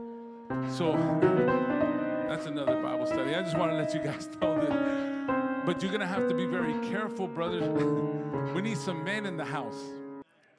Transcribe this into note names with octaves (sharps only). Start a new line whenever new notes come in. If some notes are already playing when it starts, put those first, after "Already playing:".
Already playing: A#3
C3 C4
D#4
E3 E4
D#3 D#4
F#3 F#4
B3 B4
C4 C5
D4 D5
D#4 D#5
D#4 D#5
E4 E5
D#4 D#5
D#4 D#5
D4 D5
C#4 C#5
C4 C5
B3 B4
A#3 A#4
A3 A4
D#3 D#4
D3 D4
C#3 C#4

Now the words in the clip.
So that's another Bible study. I just want to let you guys know this. But you're going to have to be very careful, brothers. we need some men in the house.